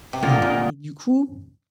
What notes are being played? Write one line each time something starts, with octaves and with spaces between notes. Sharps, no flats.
C3
D3 A#3 F4 A#4 D#5
A#2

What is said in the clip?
Hmm. Et du coup,